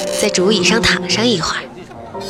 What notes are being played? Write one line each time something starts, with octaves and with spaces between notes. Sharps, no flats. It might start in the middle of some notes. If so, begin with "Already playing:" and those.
Already playing: F#3
F3
F#3
F3
F#3
F3
B2